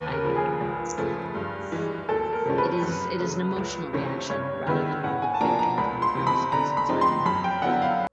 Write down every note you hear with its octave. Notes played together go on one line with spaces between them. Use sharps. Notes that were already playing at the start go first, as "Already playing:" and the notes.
Already playing: D#2 B4
A#4
C#3 F3
G#4
C#2
C#3 F3 A3
G2
E3 G#3
D2 A4
A#4
C3 F3 G#3 C#4
B4
F#2
C#3 F#3 A3
C#2
C3 E3 A3 C#4
G2 C#5
D#3 G#3 B3 E4 B4
A2 F#5
G#5
A5
F3 A#3 D4 F#4 A#5
A#5
C#2 B5
C6
C3 E3
B5
D3 A#5
B5
F3 G#3 C4 D#4
C6
F#2 B5
G5
D3 F#3 B3 E4 F#5
F5